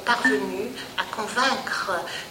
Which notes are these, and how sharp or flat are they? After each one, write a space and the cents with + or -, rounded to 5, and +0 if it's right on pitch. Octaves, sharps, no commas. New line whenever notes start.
C4 +5